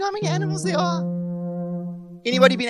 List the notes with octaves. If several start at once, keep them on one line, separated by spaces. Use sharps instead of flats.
D#3
F3
F#3